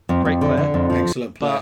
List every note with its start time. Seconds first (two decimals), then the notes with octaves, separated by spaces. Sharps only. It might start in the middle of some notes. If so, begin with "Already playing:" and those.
0.09 F2
0.25 F2
0.41 D3
0.57 D3
0.74 F2
0.90 F3